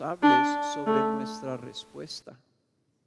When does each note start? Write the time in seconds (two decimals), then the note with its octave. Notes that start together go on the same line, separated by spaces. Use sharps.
0.23 D4
0.86 A3